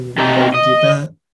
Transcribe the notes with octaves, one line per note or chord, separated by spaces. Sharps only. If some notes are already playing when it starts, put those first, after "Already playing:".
C3 D#4
D#5